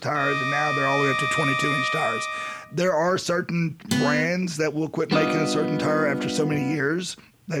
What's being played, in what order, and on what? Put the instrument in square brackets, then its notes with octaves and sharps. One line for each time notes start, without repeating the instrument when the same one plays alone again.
[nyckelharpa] D#5 D6
[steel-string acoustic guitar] B3
[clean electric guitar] G3 B3 D4 F4 D#5